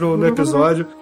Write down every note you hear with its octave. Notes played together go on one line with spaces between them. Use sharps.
G#3
A#3
C#4
D#4
C#4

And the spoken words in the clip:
no, no episódio.